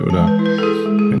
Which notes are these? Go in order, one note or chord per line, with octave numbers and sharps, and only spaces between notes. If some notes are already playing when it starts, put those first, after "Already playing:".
Already playing: E3
A5
G#3
B4
E4
B4
A4
E4 G#4
G#3
G#4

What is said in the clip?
oder wenn